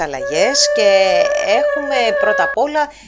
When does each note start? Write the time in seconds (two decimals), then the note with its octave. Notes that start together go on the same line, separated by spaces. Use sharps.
0.18 C#5
0.30 D5
0.41 C#5
0.56 D5
1.25 C#5
1.31 D5
1.68 C#5
1.80 D5
1.93 C#5
2.05 D5
2.17 C#5